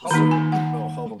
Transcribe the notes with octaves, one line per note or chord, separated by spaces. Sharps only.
D#3 A#3 D#4 A#5
G#5
F#5